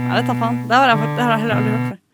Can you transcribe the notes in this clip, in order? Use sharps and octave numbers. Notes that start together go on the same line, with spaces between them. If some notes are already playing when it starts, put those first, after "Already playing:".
Already playing: B2
D3
B2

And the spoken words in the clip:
Jeg vet da faen. Det har jeg, fått- det har jeg heller aldri hørt før.